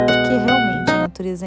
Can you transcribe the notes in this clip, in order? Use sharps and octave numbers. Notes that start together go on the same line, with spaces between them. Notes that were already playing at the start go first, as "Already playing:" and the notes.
Already playing: B2 G#3 D#5
F#5
F#5
D#4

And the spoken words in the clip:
porque realmente a natureza